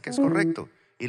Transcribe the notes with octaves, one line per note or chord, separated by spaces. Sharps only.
B3
C#4
E3